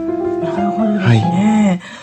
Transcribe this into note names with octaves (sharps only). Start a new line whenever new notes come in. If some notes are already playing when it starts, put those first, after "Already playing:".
Already playing: C2 E4
F4
G4
F4
E5
F5
E5
G5
G2 E3 G#3 G#5
G#5